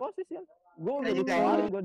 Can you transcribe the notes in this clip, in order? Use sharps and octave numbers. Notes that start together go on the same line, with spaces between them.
C4 C5
G#3 D#4 E4